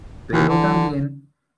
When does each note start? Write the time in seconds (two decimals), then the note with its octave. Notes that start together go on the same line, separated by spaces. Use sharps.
0.33 D#2 E3
0.49 D3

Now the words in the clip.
Pero también